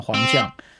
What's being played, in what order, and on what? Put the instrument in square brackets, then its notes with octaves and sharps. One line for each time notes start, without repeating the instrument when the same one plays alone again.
[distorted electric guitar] C4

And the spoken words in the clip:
黄将。